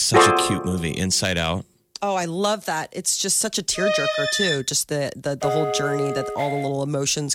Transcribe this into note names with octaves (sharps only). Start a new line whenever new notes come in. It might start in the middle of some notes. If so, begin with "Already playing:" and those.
F4 F#4 G#4 A4 C5 D5
D#5
A6
G#4 D#5 F#5
F5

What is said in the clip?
such a cute movie. Inside Out. Oh, I love that. It's just such a tearjerker too. Just the the the whole journey that all the little emotions